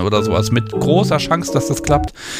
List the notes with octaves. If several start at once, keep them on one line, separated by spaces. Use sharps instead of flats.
G#2 A3 A4 E6
C3 F#3 D#4 F#4 G4 A4
C#4
D4 E4 A#4 C#5
G#1 D#2 D#4 F#5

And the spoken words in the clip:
oder sowas. Mit großer Chance, dass das klappt.